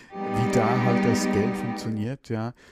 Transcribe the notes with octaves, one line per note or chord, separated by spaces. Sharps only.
G3 G#3 B3 D#4 G4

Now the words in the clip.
wie da halt das Scale funktioniert, ja,